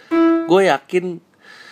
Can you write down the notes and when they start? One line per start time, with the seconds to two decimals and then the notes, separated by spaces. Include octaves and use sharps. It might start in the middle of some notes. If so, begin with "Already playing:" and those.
0.11 E4